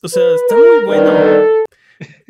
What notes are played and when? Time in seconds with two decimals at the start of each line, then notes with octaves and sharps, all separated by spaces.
0.14 B4
0.50 A#4
0.86 D#3 G3 B3 D4 A#4
1.23 A4